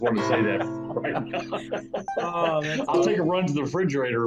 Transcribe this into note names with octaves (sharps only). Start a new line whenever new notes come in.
A2 C3 E4 A#4
G5
F4